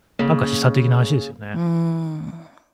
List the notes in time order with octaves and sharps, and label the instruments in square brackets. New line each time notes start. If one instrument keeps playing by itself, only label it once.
[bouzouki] C#3 [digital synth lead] A#3